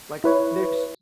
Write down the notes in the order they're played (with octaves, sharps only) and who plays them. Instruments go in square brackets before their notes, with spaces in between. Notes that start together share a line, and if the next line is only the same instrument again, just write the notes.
[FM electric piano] E4 B4 C#5